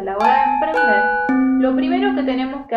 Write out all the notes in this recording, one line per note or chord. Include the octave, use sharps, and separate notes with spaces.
G#5 A5
B4 G#5 F#6
C4